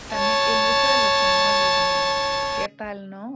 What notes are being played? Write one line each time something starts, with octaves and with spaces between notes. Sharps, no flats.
C#5 A5